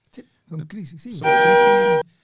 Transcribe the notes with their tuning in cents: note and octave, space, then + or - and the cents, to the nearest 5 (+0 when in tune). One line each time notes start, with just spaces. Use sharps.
A#4 +40 G5 +10